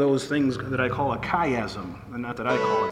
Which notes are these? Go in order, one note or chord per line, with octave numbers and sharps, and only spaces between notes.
C2 F2 G#2
C2 A3 A4 B4 C#5 B5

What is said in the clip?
those things that I call a chiasm. And not that I call it